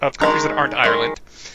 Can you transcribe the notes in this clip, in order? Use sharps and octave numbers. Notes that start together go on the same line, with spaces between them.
D#3 G#3 D#4 A#5
D#3 G#3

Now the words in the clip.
of countries that aren't Ireland.